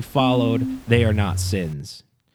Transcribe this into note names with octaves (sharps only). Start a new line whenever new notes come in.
C4
F#2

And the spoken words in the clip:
followed, they are not sins.